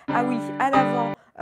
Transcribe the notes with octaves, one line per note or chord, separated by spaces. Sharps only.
D3 G3 D4
D3 G3 D4 D#6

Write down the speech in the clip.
Ah oui, à l'avant,